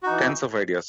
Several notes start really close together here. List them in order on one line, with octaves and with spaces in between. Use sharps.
F#4 D#4 E3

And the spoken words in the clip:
tens of ideas.